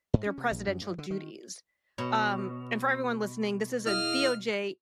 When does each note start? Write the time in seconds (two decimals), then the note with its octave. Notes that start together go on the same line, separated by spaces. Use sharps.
0.14 G#2
0.26 C#4
0.38 C3
0.51 A#1
0.67 F#2
0.82 G2
0.98 D3
1.10 D#3
1.98 B2 C#5
3.86 E4 G#4 D#5 F5 F6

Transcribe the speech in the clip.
their presidential duties. Um, and for everyone listening, this is a DOJ